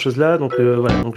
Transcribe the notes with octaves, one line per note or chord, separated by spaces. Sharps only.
F#4 B4 E6
B1 F#2 A2 D4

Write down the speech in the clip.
choses là. Donc voilà, donc